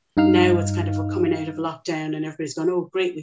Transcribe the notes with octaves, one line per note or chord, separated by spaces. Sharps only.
G2 D#4 F5 F6